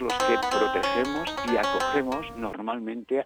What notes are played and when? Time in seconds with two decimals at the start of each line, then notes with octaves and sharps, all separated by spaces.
0.10 B3
0.20 D#3 C4
0.43 B3
0.51 D#3 C4
0.83 C3 C#4
1.05 C#4
1.16 A3
1.27 D#4
1.37 C#4
1.48 C3 D4
1.63 C#4
1.80 C3 C4
2.12 A#3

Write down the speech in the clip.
los que protegemos y acogemos normalmente